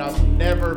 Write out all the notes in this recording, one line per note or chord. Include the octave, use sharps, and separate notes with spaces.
D#1